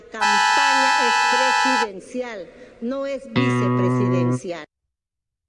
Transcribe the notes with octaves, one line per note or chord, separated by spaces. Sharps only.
G#5 A5 B5 E6 F#6 G6
B2